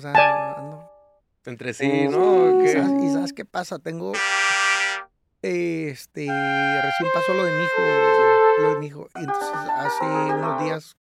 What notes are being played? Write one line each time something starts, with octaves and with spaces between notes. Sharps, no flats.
D5 G#5 A5
C#3
F#4
C#4
G3 A#3 G4
F5 G5
C5
A4
F#5
G4
D4
D4
A5
A#4
C4
G#4
G4
A3
B4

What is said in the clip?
sea, ando. Entre sí, ¿no? Sí, y, ¿Qué? sabes, y sabes qué pasa? Tengo. Este. Recién pasó lo de mi hijo. Sí. Lo de mi hijo. Y entonces hace unos días